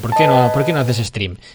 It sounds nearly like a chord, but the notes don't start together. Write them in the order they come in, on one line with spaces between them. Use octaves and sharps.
A5 D#5 G#5 B4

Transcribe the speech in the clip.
¿Por qué no, por qué no haces stream?